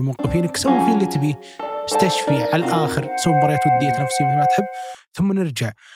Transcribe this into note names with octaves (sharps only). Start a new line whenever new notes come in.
C4 D4
F3 F#3 C#4 F4 G#4
A4 D5
A4 C5 D5 G5 A5
D#4 A#4 D5
C4 D#4 F4 F#4 A#4
C5 F#5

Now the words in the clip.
موقفينك سووا فيه اللي تبيه استشفي على الآخر سووا مباريات ودية. تنافسية مثل ما تحب ثم نرجع